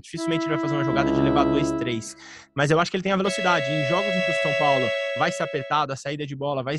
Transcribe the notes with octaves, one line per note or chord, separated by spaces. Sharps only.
E4
C#2
C#5 E5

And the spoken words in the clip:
Dificilmente ele vai fazer uma jogada de levar dois, três. Mas eu acho que ele tem a velocidade. Em jogos em que o São Paulo vai ser apertado, a saída de bola vai